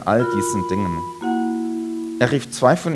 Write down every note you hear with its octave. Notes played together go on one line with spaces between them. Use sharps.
F4 F#4 A#4 B5
A#3 E4 F#4 F#5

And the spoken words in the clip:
all diesen Dingen. Er rief zwei von